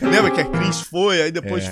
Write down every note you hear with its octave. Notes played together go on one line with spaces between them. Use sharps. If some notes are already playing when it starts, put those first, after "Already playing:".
C4 C#4 G4 G#4
A2 E3 A#3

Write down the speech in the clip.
Lembra que a Cris foi, aí depois É.